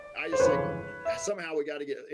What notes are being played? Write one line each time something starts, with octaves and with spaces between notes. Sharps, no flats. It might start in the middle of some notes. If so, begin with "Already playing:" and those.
Already playing: D5
C5
G1 F2 C#3 E3 G#3 B4 C#5
E5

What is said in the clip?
I just think somehow we got to get